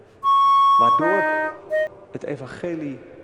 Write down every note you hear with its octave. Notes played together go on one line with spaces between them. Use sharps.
C#6
D#4
D#5